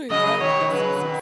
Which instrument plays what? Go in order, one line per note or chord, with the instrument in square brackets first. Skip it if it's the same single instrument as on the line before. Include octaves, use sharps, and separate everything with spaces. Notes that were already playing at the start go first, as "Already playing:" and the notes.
[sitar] C#3 F#3 [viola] D#5
[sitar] B2 D#3 [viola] C#5
[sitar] D#3
[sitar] C#3 F#3 [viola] B4
[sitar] C#3
B2 D#3